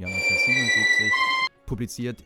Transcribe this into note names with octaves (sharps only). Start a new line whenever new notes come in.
D7
B6
C6